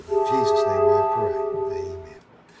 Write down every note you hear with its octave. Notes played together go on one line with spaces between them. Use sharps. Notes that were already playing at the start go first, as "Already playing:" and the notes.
G4 G#4 E5 A5